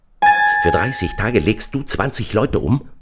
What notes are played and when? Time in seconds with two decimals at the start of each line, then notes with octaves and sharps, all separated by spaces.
0.22 G#5 A6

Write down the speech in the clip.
für dreißig Tage legst du zwanzig Leute um?